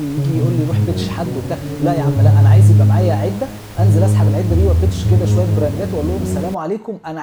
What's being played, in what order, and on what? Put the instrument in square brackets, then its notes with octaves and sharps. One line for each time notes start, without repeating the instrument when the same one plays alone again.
[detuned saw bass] C#3
B2
G#2
F#2
B2
C#3
D3
D3
C#3
G#2
G#2
E2
E2
F#2
G#2
G#2
G#2
E2
F#2
E2
F#2